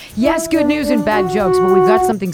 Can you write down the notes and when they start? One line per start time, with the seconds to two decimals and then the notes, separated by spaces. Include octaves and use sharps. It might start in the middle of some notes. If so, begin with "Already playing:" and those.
0.23 E4
0.53 D4
0.83 D4
1.13 F#4
1.42 F#4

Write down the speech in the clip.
Yes, good news and bad jokes, but we've got something